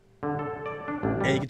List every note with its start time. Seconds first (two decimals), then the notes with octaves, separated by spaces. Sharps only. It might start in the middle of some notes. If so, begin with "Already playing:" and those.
0.23 D3
0.39 A4
0.66 D5
0.88 D4
1.03 A1
1.21 G3